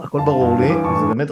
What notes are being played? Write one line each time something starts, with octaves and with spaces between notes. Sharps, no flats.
G2 F5 A5
G2
E3
D6
G2 A5 C#6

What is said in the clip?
הכל ברור לי, וזה באמת